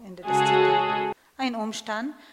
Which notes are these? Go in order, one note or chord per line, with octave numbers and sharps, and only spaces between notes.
C#3 G#3 F#4 G#4 A4